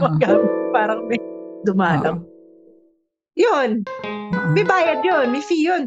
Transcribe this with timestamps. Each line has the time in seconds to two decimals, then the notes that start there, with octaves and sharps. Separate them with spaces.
0.27 E4 F#4 A4 B4 C5 D5
3.87 C5
4.04 G#3
4.33 B4
4.66 B4
4.86 A4
5.11 G#4
5.24 G#4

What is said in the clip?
magamit. Parang may dumalang. Yun. Oo. May bayad yun. May fee yun.